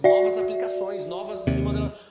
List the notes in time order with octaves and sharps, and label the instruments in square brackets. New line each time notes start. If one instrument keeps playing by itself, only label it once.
[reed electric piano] F#4 [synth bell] D5 E5
[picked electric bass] D#2 C3